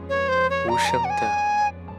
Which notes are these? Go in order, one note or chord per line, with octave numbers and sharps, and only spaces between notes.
C#5
C5
C#5
A#5
G#5
A#5
F#5
G#5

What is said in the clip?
无声的